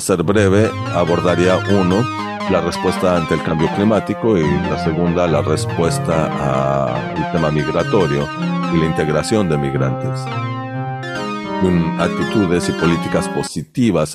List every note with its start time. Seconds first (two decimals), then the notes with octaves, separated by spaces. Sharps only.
0.22 G2
0.50 G#2
0.64 C4
0.78 A#2
0.86 C#4
1.07 G#2 D#4
1.28 F4
1.44 D#4
1.49 F4
1.65 F4
1.69 D#4
1.91 D#4
2.19 G#3
2.40 G#3
2.47 G3
2.75 G3
2.87 A#3
2.96 G#3
3.16 C4
3.38 G#3
3.59 G3
3.66 F3
3.73 D#3
3.80 F3
4.43 F2 G3
4.64 F3
4.85 D#3
5.07 F3
5.27 G2 D#3
5.55 A#2
5.69 F3
5.83 C#3
6.11 D#3 G3
6.31 G#3
6.53 G#3
6.87 D#3
6.95 F3
7.16 F3
7.37 D#4
7.59 D#4
7.79 C#3 D#4
8.00 D#4
8.21 D#4
8.35 F3
8.42 C#4
8.63 C4
9.75 C3
10.03 C3
10.26 A#3
10.31 A#2 C4
10.73 C3
11.03 F4
11.15 G#3 D#4
11.44 G3
11.72 F3
11.99 G#3 C#4
12.21 F4
12.27 G3
12.55 G3
12.63 F4
12.79 D#4
12.83 F3 C#4
13.12 G3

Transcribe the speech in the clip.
ser breve, abordaría uno, la respuesta ante el cambio climático y la segunda, la respuesta al tema migratorio y la integración de migrantes. Y actitudes y políticas positivas